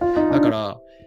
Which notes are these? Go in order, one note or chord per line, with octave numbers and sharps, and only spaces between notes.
F4
D#4
D4